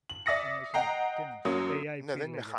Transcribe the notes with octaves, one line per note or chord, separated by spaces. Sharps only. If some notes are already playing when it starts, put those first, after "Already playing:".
F#7
D5 E5 D#6 A#6 C#7
D#5 F#5 G5 A#5 C7
F#2 F#3 A#3 D#6